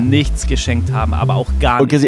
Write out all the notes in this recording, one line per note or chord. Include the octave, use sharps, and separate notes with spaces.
G#2
G#1
A#1
F2
C3
D#2
C3
C2